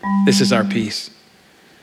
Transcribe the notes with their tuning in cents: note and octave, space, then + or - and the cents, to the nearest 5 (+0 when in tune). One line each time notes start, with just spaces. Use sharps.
G3 +10 B5 +10